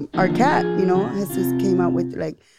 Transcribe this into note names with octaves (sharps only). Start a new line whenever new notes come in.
D3 D#3 F3 A#3 D4 D#4
F3 G#4
C#3
C3 F4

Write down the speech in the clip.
our cat. You know, Jesus came out with like,